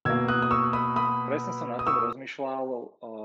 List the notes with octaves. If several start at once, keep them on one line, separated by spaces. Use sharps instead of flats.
B2 A#3 E6 G#6
D#6 F#6
D#6
C#6 E6
B5 D#6
B5 D#6
D#6
C#6 E6